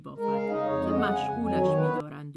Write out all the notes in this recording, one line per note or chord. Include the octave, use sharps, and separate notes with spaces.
G#3 A#4
C#3 F5
D#4 D#5
F2 C#5
G#3 D#5
C#3 F#5
F2 G#5
F2
F#3 G#5
D#3 C#5
B3 B4